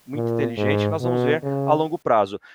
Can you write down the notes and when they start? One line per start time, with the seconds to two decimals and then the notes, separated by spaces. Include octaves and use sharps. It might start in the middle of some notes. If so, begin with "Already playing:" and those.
0.16 A#2
0.58 G#2
1.01 B2
1.43 C#3